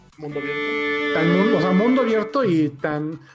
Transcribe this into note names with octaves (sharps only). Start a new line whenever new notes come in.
D4 A4